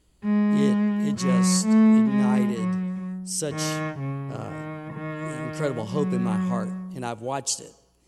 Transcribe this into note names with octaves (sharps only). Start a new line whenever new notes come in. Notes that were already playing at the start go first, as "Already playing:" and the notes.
G#3
F#3
A3
G#3
F#3
D#3
C#3
D#3
D#3
F#3